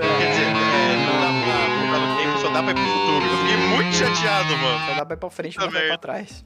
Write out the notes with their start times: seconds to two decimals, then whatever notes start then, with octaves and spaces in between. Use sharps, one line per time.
0.01 G#2 C#3
0.19 D3
0.32 E3
0.36 A2 D#3
0.55 D#3
0.72 A#2 G3
0.89 G3
0.96 G#3
1.07 C3
1.19 A3
1.42 B2 G#3
1.78 C3
2.14 C#3
2.23 D3
2.34 C#3
2.50 C3
2.76 G3
2.85 G2 F#3
3.20 F#2 F3
3.56 F#2
3.92 G#2
4.06 F3
4.16 E3
4.27 D#3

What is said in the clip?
É. Quer dizer, é, não, Não dá pra diga. voltar no tempo, só dá pra ir pro futuro. Eu Sim. fiquei muito chateado, mano. Só dá pra ir pra frente e não vai pra trás.